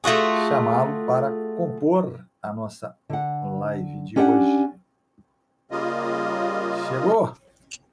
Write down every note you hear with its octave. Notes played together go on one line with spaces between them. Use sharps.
A3 F4 F#4 G#4
D3 F#5
C#4 D4 G4 D5 E5 F#5
C#3 G3 A#3 F4 D#5